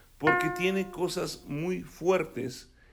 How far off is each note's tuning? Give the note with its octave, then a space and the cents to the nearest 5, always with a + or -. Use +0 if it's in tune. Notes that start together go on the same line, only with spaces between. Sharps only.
F4 +35